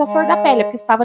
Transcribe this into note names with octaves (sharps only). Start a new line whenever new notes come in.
G#3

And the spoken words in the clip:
à flor da pele, é porque estava